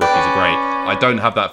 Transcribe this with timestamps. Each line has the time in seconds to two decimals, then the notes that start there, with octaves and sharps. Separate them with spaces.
0.01 B4 D5 G5
0.13 C#4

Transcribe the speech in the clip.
rookies are great. I don't have that